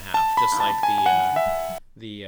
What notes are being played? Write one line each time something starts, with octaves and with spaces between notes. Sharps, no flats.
A5
B5
A5
G#5
G#5
F#5
E5